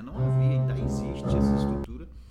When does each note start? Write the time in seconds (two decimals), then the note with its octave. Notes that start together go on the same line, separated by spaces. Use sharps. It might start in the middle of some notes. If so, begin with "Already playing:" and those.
0.15 C3
0.78 C#2
1.24 C#2